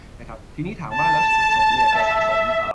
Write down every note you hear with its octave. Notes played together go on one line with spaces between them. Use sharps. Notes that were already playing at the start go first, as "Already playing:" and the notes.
A5
E5